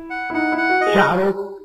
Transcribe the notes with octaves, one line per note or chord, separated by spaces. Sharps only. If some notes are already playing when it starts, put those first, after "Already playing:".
Already playing: E4
F#5
E4
D#4 F#5
E4
F#5
F#4
D#5
G#4